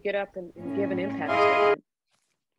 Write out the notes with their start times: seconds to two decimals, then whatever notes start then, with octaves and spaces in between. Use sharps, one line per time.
0.60 A2 C#4
1.28 E4 G#4 D#5 F5 C6